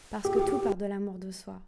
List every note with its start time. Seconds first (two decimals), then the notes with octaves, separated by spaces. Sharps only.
0.25 G4
0.36 G4
0.47 G4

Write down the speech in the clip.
Parce que tout part de l'amour de soi.